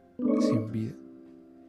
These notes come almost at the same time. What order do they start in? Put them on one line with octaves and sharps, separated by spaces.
B3 D4 A3 C#5 D#4